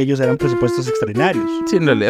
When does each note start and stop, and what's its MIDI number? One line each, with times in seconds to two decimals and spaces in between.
0.23 0.33 70
0.40 0.80 65
0.86 1.05 69
1.15 1.26 66
1.33 1.80 64
1.84 1.99 61